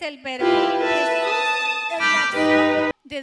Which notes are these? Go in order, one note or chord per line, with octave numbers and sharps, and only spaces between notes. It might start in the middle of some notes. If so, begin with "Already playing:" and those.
E4 F4 G4 B4
B4 E5 A5
A5 D#6
B5 D6 F6 G6
D#4 G4 B4